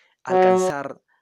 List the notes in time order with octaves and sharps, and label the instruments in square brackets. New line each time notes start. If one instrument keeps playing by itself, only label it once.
[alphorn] F#3